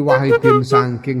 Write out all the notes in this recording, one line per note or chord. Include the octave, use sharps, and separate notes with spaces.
C5
A#4
A#4
G#4
G#4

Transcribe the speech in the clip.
wahidin saking